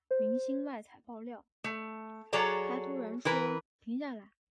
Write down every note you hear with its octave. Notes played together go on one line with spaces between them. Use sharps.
C5
A3
F#3 G#4 A4 C#5 D5 A#5
E3 A#4 B4